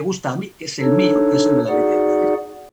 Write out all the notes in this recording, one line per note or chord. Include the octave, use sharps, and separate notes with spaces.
D4 D#4 A4 C#5
D#4 F#4 G#4 D5 F#5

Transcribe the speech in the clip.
gusta a mí, que es el mío, que es el de la Atlética